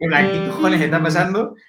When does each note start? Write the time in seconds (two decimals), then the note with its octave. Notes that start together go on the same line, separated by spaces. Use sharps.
0.17 G3
0.57 D#4
0.89 D#3